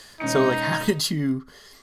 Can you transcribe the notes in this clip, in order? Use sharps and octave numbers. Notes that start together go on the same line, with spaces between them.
E1 C#4 D#4 C#7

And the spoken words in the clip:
So like, how did you